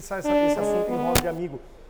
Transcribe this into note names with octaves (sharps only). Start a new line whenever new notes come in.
D4
G#3
B3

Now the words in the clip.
sai essa- esse assunto em roda de amigo.